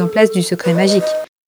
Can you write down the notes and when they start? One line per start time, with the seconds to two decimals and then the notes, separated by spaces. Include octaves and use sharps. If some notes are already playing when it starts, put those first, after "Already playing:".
Already playing: A4
0.63 B4
0.75 D#5
0.88 D#5
1.00 D#5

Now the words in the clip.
en place du secret magique.